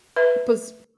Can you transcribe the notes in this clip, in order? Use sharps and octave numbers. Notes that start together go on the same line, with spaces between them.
B4 E5